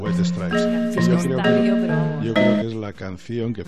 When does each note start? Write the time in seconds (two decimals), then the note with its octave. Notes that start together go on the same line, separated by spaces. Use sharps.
0.06 F3
0.51 A#3 G#4 D#5
0.98 F3
1.44 A#3 G#4 D#5
1.89 D#3
2.36 G#3 D#4 C5 D#5